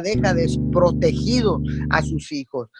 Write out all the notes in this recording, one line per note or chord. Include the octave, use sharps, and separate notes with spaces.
D2 B2